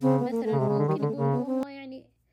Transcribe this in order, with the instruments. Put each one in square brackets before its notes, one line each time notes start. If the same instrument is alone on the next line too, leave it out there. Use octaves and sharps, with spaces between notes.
[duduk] C#3 [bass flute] C4
[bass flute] B3
A#3
A3
[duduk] C#3
[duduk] C3 [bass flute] G#3
[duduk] C#3
D3
[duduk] D#3 [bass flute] G3
[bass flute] G#3
[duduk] D3
[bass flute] A3
[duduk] C#3 [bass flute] A#3
[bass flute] B3
C4